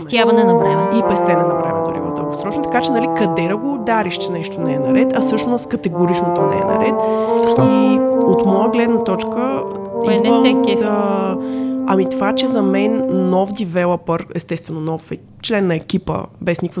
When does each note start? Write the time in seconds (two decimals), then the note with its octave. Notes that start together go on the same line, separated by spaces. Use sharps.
0.15 A#3
0.59 G3
1.03 F3
1.48 E3
1.93 D3
2.37 E3
3.70 F3
4.15 G3
4.60 C4
4.88 C4
5.18 D3
5.93 F3
6.37 G3
6.67 A3
6.96 A3
7.27 A#3
7.56 C4
7.85 C4
8.15 A#3
8.45 A3
8.74 A#3
9.05 A3
9.49 G3
9.94 A#3
10.24 C4
10.52 A#3
10.83 A3
11.27 C4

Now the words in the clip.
спестяване на време. И пестене на време дори в дългосрочно. Така че, нали, къде да го удариш, че нещо не е наред, а всъщност категорично то не е наред. Що? И от моя гледна точка Кое не идва те от... А, ами това, че за мен нов девелопър, естествено нов е, член на екипа, без никакво